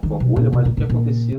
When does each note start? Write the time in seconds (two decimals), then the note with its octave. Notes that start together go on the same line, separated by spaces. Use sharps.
0.03 D#3
0.20 B2
0.36 A#2
0.53 B2
0.65 A#2
0.77 A2
0.89 A#2